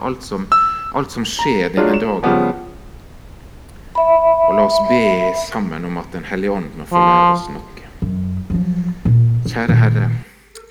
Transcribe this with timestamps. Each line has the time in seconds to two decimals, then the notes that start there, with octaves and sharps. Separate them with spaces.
0.52 E6
1.39 A#5
1.77 F#3 G#3 D4 F4
1.94 E7
2.23 C#3 F3 G3 B3 G4
3.95 E5 B5
6.93 F3
8.02 F#2
8.50 F3 F#3
9.05 A#2
9.46 E4
9.69 A#2 D#3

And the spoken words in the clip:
alt, alt, som skjer denne dagen. Og la oss be sammen om at Den hellige ånd må få lære oss noe. Kjære Herre,